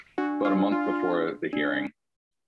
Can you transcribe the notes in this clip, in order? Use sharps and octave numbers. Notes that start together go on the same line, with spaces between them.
D4 F#4
D4 F4
F4
D4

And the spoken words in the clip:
But a month before the hearing,